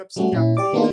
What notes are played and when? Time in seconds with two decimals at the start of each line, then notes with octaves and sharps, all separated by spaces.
0.16 F#3 G3 A3 C#4 F#4
0.33 A#2 C#4 E4
0.57 G4 D5 D6
0.73 D#3 A#3 B3 D4 D#4 F4